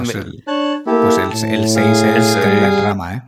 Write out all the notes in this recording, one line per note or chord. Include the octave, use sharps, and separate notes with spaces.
D4 C#5 A5 F#6
A#3 E4 G4 A4
A2 A5
G#4 F5
G3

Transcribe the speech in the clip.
Pues, me- el, pues el, el 6 es canela en 6. rama, ¿eh?